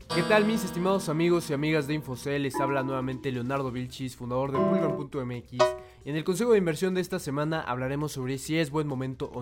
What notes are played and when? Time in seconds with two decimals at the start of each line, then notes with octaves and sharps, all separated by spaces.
0.10 E3 A#3 D#4
2.54 D#4 F4
4.55 E3 G3 E4 F#4 E5 C6
5.59 F#4 D#5 B5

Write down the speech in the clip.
¿Qué tal mis estimados amigos y amigas de Infocel? Les habla nuevamente Leonardo Vilchis, fundador de Bullground.mx. En el consejo de inversión de esta semana hablaremos sobre si es buen momento o